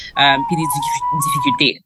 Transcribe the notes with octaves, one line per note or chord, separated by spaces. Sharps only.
C#6
B5
A#5
G#5
B5
G#5
A#5
B5
C#6
B5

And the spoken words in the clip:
euh, puis des difficultés.